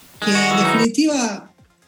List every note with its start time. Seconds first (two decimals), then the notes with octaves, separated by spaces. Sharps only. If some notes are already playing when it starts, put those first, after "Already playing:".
0.21 D#3 G#3
0.35 F#4
0.50 E3 F#3
0.65 D#4